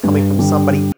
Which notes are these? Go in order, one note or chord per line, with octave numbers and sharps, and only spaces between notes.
G2
D3 G3